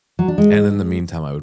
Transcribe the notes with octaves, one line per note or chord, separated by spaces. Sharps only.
F#3
D4
G#3